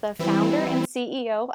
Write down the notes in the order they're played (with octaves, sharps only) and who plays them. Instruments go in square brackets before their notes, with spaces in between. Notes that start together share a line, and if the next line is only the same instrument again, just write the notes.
[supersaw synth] E3 G3 C4 E4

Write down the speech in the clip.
the founder and CEO